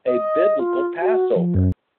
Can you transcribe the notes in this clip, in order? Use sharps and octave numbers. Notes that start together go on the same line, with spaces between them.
D#5
F4
F#4
F3
F#2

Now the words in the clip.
a biblical Passover.